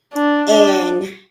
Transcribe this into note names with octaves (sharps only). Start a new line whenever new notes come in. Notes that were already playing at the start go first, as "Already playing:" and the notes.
D4
D4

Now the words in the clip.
And